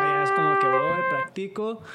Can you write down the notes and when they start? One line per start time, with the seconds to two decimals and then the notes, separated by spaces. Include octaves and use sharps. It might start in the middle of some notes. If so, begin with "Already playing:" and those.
Already playing: G4
0.72 C5